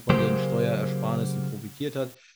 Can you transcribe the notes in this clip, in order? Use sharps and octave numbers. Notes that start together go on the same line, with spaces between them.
C#3 F#3 G#3 A#3 G4 C5